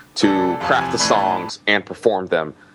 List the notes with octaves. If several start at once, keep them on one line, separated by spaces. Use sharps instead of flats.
C3 E3 A3 D4 A4
F2 C3 E3 F5
G#5
A2 E3 A3 D4 B5
A5